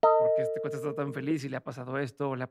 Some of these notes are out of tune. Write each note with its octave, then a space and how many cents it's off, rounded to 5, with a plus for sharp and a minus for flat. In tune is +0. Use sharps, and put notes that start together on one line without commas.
A4 +45 D#5 +10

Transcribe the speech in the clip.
¿por qué este cuate está tan feliz y le ha pasado esto o le ha